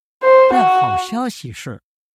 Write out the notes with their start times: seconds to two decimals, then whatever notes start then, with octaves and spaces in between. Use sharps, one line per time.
0.23 C5
0.53 F#4